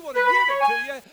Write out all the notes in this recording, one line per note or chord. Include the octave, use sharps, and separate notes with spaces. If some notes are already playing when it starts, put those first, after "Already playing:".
B4
B5
B5
C#5
G#5